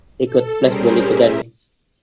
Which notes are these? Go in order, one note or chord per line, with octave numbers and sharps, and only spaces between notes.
A4
G3 C#4 G4 G#4 A#4 C5
E5